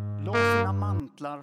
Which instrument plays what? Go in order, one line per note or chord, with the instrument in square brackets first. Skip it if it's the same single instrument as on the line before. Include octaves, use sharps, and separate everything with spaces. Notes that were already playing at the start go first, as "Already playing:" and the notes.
Already playing: [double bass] G#2
[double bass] G2 [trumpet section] A#3